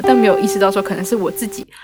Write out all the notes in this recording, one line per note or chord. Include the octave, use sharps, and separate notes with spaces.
G4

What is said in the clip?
但没有意识到说，可能是我自己，